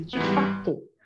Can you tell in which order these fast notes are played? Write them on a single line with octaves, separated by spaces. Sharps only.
B3 E3 G#2 G3